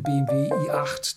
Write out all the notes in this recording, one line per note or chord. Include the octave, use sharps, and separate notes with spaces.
F5
D5
C5
D5
C5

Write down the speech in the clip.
BMW i8,